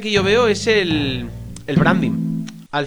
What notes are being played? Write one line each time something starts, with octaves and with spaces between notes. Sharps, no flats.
G#1 G3
A#1 G2
E3 A3 C4